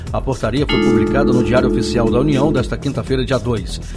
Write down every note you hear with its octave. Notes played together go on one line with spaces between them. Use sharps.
G#3 A3 D4 D#4 F4 A4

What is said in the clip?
A portaria foi publicada no Diário Oficial da União desta quinta-feira, dia 2.